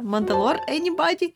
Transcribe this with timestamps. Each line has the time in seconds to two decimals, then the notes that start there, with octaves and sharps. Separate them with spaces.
0.21 F#4
0.27 C5
0.33 A5